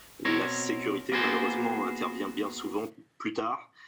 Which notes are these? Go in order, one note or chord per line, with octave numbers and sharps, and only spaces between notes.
B2 C4 A#4 C#5
A#3 B3 F#4 G#4 C5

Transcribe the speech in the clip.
La sécurité, malheureusement, intervient bien souvent plus tard